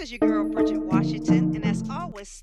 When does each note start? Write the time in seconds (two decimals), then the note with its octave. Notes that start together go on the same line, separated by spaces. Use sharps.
0.22 A3 D#4 A4 D#5
0.57 A3 D#4 A4 D#5
0.92 D3 F3 A#3 D#4
1.28 D3 F3 A#3 D#4
1.63 C3 F3 A3